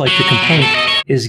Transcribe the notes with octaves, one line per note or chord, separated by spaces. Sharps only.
F#3
F#3
B2
A4
D#5
C#5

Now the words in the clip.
like the complaint is